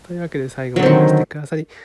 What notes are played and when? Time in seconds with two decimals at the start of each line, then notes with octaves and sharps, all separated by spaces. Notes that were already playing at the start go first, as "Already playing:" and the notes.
0.76 F#3
0.79 D3
0.83 C4
0.86 D#3